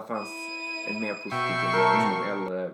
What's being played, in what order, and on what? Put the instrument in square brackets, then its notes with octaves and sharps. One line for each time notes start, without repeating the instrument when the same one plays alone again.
[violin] E4 D#7
[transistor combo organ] B2 E5 G5 [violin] C#6 C7
[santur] A#4 A5